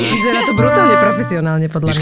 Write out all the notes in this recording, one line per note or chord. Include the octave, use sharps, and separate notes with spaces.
C6
B2 D4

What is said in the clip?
Vyzerá to brutálne profesionálne, podľa mňa.